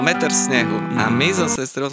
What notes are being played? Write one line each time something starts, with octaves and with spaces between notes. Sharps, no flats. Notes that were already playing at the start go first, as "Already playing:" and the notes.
Already playing: B3
G3
E3
G2
A#3